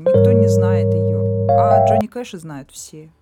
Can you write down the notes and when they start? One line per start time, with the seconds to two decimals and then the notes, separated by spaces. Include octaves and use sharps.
0.06 C5
0.14 G#2 E3 G3 A#4 C#5
1.49 C#5 F5
1.71 E5 G5